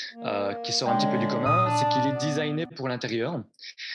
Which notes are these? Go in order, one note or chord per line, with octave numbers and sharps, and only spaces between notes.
A#3
D3 G#3 C#4 D4 G5
A#2 D#6
D4 D5
B3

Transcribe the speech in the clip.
euh, qui sort un petit peu du commun, c'est qu'il est designé pour l'intérieur.